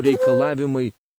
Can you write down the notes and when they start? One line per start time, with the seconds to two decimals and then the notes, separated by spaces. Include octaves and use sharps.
0.05 G#4
0.12 G4
0.18 C5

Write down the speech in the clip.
reikalavimai